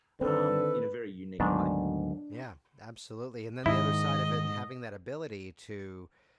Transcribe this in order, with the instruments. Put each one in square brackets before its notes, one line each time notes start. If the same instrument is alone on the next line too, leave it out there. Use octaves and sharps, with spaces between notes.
[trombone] D3 [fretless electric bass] D#3 C4 [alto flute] A4 [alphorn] B4
[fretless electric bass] D2 F#3 B3 [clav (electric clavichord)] G#2 D#3 [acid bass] D4
[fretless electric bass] G#2 [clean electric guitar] D#3 [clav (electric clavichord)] E4 [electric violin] D#5